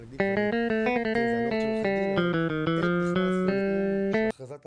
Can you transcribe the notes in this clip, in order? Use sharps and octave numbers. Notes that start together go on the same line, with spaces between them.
G3
G#3
A#3
A3
B3
A#3
A3
A#3
A3
G3
F3
E3
D#3
E3
F3
F#3
G3
A3